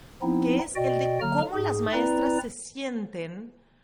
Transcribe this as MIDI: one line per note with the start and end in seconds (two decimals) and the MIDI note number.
0.22 0.59 53
0.22 0.59 59
0.22 0.59 60
0.22 0.59 63
0.22 0.59 64
0.76 1.19 47
0.76 1.19 66
0.76 1.19 74
0.76 1.19 75
0.76 1.19 79
1.21 1.42 50
1.21 1.42 54
1.21 1.42 58
1.21 1.42 82
1.21 1.42 89
1.54 1.86 44
1.54 1.86 68
1.93 2.38 60
1.93 2.38 64
1.93 2.38 71
1.93 2.38 74
1.93 2.38 82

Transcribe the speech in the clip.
que es el de cómo las maestras se sienten